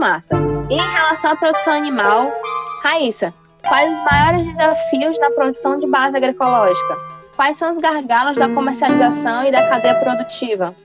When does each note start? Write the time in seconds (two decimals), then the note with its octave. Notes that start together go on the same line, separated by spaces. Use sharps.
0.32 G#1 D3 F4 A4
0.78 A5 C6 D#6 F6 A#6 C7
1.53 D5 G5 D6 G6 B6
2.03 A4 A#4 F5 G#5
2.43 C6 D6 D#6
3.64 F5 G5 B5
4.11 B1 F2
4.56 E5
5.14 A#4
5.64 F#4
6.44 D#3 C5 C6 D6
8.37 A#3
8.89 D4
9.57 E5
9.84 E5